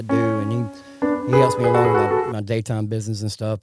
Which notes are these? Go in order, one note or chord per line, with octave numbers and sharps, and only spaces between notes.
C#4
B3 D4
G#4 B4
G#4 B4
F#4 A4
G#4 B4
F#4 A4
F#4 A4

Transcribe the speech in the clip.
do, and he, he helps me along with my, my daytime business and stuff.